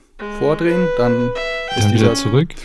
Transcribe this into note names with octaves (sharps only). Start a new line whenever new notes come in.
G#3
B4
B4
E5
G5
C#4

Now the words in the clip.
vordrehen, dann ist dann wieder zurück.